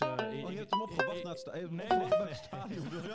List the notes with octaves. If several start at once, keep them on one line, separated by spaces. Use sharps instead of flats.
D#4
A3
B5
C5
F#4
D#5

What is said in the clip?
eh, Oh, je hebt hem opgewacht naar het, sta- nee, nee, bij het stadion?